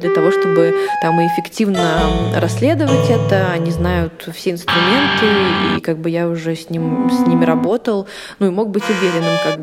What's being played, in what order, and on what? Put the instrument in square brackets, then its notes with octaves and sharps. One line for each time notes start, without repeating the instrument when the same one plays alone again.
[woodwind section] G4
G#5
[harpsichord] F4 A4 E5
[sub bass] A1 [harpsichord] F#3 A3
[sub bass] A2
[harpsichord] D2 E3 C#4
[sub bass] E2
[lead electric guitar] F#2 G3
[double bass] B3 C4
[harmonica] F3 A#3 B4
[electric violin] D5 [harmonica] G#5